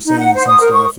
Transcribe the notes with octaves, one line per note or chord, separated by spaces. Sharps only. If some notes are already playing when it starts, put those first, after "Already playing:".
D#4
F#5
C5
D#6
A#4
C#6